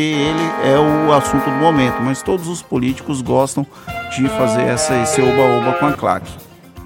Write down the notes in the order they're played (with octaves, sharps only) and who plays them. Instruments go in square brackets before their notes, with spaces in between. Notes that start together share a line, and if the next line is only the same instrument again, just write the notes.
[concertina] A3 C4 G#4 A#4 D#5
[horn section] F5
A3
D#3
G#4
F3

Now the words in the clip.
ele é o assunto do momento. Mas todos os políticos gostam de fazer essa, esse oba-oba com a claque.